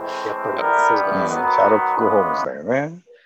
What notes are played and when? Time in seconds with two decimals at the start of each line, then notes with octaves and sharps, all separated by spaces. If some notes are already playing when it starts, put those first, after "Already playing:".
Already playing: A2 E3 G#3 C4
0.58 A2 E3 G3 B3 A#4
1.28 D#3 F#3 B3
1.62 B4
1.97 C#3 E3 G#3 B3 B4